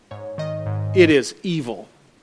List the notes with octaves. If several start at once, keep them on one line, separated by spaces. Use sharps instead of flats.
G#2 C#5
D#3 D#5
G#2